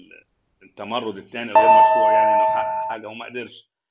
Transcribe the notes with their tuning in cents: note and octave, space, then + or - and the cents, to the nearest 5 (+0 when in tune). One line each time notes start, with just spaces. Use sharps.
D#5 +45 A5 +15